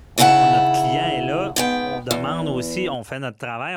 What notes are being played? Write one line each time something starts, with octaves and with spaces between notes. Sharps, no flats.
D#2 C#3 E4 F5 F#5 A5
G#2 B3 G5
E2